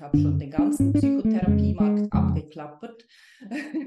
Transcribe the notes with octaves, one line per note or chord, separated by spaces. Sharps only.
F#2 D3 D4
D4
G#2 C#4
D4
C#4
A3
F#3
F2 C#3 G#3
G#3
F2 C#3 G#3